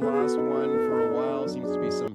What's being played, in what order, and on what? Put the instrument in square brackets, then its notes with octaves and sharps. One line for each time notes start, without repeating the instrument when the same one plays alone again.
[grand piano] B3 [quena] A4
[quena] G#4
[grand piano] F#4 [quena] A4
[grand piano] D#4
F#4
B3
D#4
D4
D4
F#3
[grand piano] D4 [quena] G#4
[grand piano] F#3